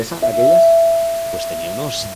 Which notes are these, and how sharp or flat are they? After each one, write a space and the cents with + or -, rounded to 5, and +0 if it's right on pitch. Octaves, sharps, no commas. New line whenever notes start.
E5 +15